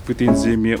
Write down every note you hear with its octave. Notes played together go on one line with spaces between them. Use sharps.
A2 G#3 C#4 E4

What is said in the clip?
претензиями